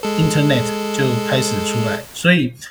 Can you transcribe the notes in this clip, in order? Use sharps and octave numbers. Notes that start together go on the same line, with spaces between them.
G#3 A4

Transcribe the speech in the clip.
Internet 就开始出来，嗯、所以